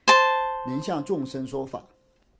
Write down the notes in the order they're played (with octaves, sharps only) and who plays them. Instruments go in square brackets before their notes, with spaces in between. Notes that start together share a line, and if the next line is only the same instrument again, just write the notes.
[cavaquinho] C5 A5